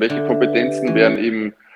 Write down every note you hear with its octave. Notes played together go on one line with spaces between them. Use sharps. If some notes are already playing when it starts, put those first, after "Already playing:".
D3 E5
E5
B4
G4
E3 C#4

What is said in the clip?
Welche Kompetenzen werden ihm